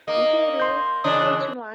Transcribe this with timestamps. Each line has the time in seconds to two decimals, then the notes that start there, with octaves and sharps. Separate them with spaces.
0.08 A#3 D#4 D#5
0.60 C6 G6
1.04 C#3 E3 D4 C#5 D#5